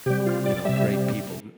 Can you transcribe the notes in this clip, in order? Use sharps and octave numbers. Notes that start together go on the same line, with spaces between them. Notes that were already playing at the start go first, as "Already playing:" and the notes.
C3 G3 G4
F4
D5
C3 G3 E5